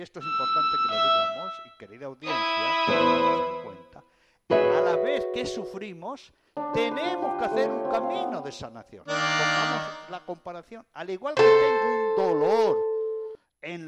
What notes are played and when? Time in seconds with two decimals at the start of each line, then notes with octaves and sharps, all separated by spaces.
0.23 E6
0.91 E5
2.23 E4 D#6
2.87 E2 B4 C5
4.50 F#4 G#4 B4 C#5 E5
6.57 D4
6.73 C5
6.91 B4
7.06 F4
7.22 G4
7.51 A3
7.65 C#5
7.85 C4
8.03 F5
8.15 B3
9.08 D#3 A#3 D4
11.37 A4 C5